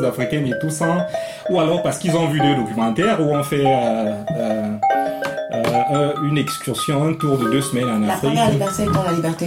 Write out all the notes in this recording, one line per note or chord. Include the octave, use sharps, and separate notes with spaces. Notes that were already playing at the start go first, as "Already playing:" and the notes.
Already playing: E4 G#4 B4
D#5
C#5
C#5
D#5
E5
D#5
D#5
E5
E4 G#4 C#5 G5
C#6
E6
D#6
G5
D#5
D#5
E5
D#5
E5
G5
C#4 G#4 C#5 E5
D#5
C#5
D#5
E5
G5
E6
D#6
E6
D#6
D#6
E4 G4 C#5 D#6
C#6
D#6
E6
D#6
E6